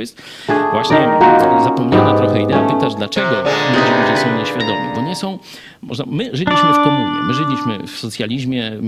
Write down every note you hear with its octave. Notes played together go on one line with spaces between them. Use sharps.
A3 D4 G#4
D#3 D#4 A#4 D5
A#3 D#4 F4 F#4
A#3 C#4
G#2 B3 G4 D5
A3 C#4
C3
A#2 D3 G#3
C3 D#4 B4
B4
A#5
D4 D5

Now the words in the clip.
jest właśnie zapomniana trochę idea. Pytasz, dlaczego młodzi ludzie są nieświadomi? Bo nie są. Można, my żyliśmy w komunie, my żyliśmy w socjalizmie,